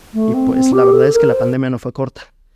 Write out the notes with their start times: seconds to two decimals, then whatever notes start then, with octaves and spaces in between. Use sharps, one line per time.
0.14 A3
0.34 C4
0.54 C4
0.73 G4
0.93 A4
1.13 A#4
1.32 C5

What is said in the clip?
Y pues la verdad es que la pandemia no fue corta.